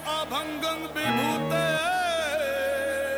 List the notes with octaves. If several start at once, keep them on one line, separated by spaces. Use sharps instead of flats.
B2 A#3 E5 G#5
D#3 C#5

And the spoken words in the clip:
अभंगं विभूते।